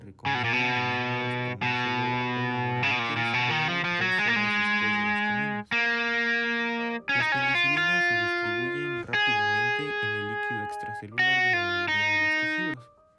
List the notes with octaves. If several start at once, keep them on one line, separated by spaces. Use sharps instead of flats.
C#3
B2
A#2
B2
B2
C#3
B2
A#2
A#2
B2
D#3
F3
F3
F#3
G#3
A#3
G#3
A#3
C#4
D#4
C#4
F4
F4
G#4
F#4
F4
D#4